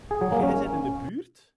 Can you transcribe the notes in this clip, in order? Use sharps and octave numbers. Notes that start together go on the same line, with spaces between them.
G#4
F#3
A#3
C#4